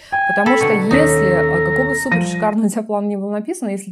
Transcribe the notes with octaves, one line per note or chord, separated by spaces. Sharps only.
G5 G#5
C4 A4 B5
B2 D3 F#3 C#6
D#2 C#4 D#4 A4 A#5 B6
F3 G3 A#6 D#7